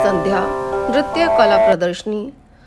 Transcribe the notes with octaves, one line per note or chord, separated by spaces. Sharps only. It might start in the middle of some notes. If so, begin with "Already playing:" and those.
Already playing: C3 C5 D5
G3
G3
A3
A2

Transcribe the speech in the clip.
संध्या, नृत्य, कला प्रदर्शनी